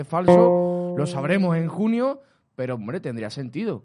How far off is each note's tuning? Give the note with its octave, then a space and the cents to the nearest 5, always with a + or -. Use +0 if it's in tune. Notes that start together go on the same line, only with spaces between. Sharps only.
F3 +20 A#5 +0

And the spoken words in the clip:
es falso. Lo sabremos en junio, pero hombre, tendría sentido.